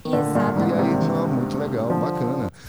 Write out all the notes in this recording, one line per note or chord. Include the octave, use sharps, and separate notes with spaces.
D#3
A#2 D3
G2 A#2
A#2
G#2 C3
C3 D#3
D3 F3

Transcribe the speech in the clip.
Exatamente. E aí, não, muito legal, bacana.